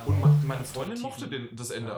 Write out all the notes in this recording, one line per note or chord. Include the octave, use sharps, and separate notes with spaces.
G2
D3